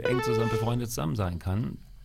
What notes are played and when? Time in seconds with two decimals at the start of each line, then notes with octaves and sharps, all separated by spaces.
0.05 B4
0.12 F#4
0.19 A4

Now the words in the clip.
eng zusammen befreundet zusammen sein kann.